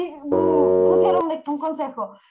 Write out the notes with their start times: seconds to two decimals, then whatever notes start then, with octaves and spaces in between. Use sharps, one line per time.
0.32 F#2